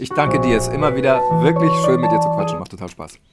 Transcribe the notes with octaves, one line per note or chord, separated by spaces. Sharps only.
F#4
A#1
B4
A5
E3
C#5
D5
A5
G#4